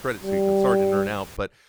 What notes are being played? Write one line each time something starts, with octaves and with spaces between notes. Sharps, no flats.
G3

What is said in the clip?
credit sequence, I'm sorry to nerd out, but